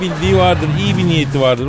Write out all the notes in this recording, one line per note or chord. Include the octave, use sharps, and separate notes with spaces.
F#2 B2
G2 D3
A2
G#2 D#3 A#3
C#3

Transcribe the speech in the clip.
bildiği vardır, iyi bir niyeti vardır.